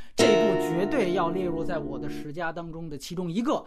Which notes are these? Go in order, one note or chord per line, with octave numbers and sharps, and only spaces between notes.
D2 F4 F#4 A#4 E5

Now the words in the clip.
这一部绝对要列入在我的十佳当中的其中一个。